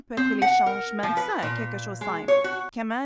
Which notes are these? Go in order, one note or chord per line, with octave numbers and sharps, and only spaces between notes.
C4
F#5
A#4
F3
B4
A#2
G#3
C#5
F#4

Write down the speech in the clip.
peut être les changements, ça, quelque chose de simple, comment